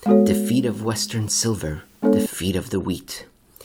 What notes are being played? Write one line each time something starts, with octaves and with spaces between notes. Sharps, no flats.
G#3 B3 F#4 A4 C#5
G#3 B3 D4 A4 C#5